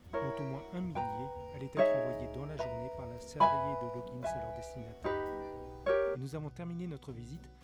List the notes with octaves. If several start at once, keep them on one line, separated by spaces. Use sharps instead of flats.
E4 A#4 C#5
B4 G5 A#5
D#4 G#4 C#5 E5
B4 E5 A#5
B4 E5 G#5 B5
B4 E5 G#5
D#4 G4 B4
G4 A#4 C#5